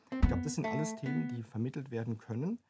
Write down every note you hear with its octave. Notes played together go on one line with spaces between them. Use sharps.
C4
F2 B3
A3
B3